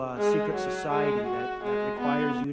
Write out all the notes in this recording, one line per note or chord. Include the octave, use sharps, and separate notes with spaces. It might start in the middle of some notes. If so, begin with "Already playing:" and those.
G#3
F#3
G#3
F#4
G#3
B3